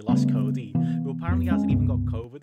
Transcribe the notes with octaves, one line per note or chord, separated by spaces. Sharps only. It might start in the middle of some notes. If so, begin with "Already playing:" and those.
C#3 G3 A3 B3
C3 E3 A#3 B3
F2 B3
G#3 C4 C#4
C#2 G2 C3 B3